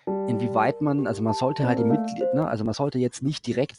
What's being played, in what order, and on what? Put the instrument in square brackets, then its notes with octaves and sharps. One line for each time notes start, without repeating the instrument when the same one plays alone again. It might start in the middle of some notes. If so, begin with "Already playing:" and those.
[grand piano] G3 [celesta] A5
[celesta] D5
A#4
G4
A5
[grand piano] C4 [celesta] D5
[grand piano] A#3
[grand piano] A3 [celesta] F5
[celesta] C5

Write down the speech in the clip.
inwieweit man, also man sollte halt die Mitglieder, ne, also man sollte jetzt nicht direkt